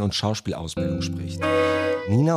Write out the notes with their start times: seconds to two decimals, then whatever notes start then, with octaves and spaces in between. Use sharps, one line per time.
0.77 F#2 E3 C4
1.42 C#4 D#4 B4